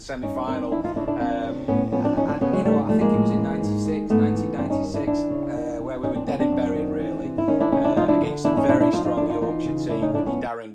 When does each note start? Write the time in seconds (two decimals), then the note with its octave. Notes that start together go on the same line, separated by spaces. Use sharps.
0.23 G2 C#4 D#4
0.47 D#3 C4 D4
0.71 E3 D4 E4
0.84 D#4 F4
0.96 C#3 D4 E4
1.08 D4 E4
1.20 F3 C4 D4
1.44 C#3
1.68 A2 B3 C#4
1.92 F3 B3 C#4
2.04 C4 D4
2.17 E3 C#4 D#4
2.28 C4 D4
2.41 C#3 B3 C#4
2.53 F#3 G#3
2.65 G#2 G3 A3
2.89 F3 G3 A3
3.01 G#3 A#3
3.13 A2
3.37 E3
3.61 G#2
3.85 D#3
4.10 G#2 A3 B3
4.34 E3
4.58 G2 C4 D4
4.70 C#4 D#4
4.83 D#3
4.94 D4 E4
5.07 E3 D4 E4
5.30 C#3
5.56 D#3
5.79 C3
6.03 E3 C#4 D#4
6.16 C4 D4
6.27 C3 B3 C#4
6.39 C4 D4
6.51 F#2
6.75 D#3
7.00 E3
7.24 C3
7.38 E4
7.48 D#3 C#4 D#4
7.60 D4 E4
7.72 C3 C#4 D#4
7.84 D4 E4
7.96 F3 D#4 F4
8.08 D4 E4
8.21 D3
8.44 E2 D4 E4
8.57 C#4 D#4
8.69 B2 D4 E4
8.81 D4 E4
8.93 F3 D#4 F4
9.05 D#4 F4
9.17 D3 D4 E4
9.30 D#4 F4
9.41 E3 D#4 F4
9.65 C#3
9.89 A2 D4 E4
10.02 C#4 D#4
10.14 F3 D4 E4
10.26 B3 C#4